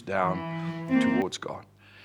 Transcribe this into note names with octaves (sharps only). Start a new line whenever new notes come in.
E3
A#3 C4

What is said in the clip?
down towards God.